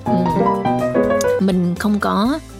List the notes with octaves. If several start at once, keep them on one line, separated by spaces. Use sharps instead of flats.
B2 G#5
A#5
G3 A#3
B5
B2 G5
D#5
G#3 B3 C#5
C#5
B4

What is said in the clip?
Ừ. Mình không có